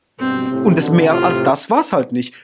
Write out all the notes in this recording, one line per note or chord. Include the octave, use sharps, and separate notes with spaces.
G2 B2 C4
A2 C3
B2 D3
A2 C3 F4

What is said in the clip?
und das mehr als das war es halt nicht.